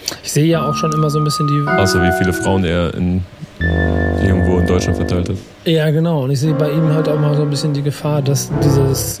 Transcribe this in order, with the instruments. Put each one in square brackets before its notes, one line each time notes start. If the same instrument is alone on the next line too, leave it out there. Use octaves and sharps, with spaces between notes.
[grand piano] D2 [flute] D#6
[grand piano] F#3 F6 C7 [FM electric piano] E4 F#5 [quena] F#6
[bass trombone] G1 [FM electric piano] E2 A6
[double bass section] D#3 A#3 C4 C#4
B1
G#1 C#2 A#2 D3 E3 F3